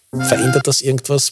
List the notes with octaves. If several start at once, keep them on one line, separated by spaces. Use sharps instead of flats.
C3
F5
G5
E3 F5
G5
F5